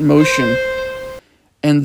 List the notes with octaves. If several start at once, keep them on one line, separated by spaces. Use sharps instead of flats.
C5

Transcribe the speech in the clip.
in Motion, and